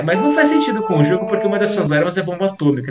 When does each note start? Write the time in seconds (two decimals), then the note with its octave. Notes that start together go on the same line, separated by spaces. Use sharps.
0.15 A4
0.52 A4
0.90 A3
1.28 A3
1.66 G#3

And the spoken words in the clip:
Mas não faz sentido com o jogo, porque uma das suas armas é bomba atômica,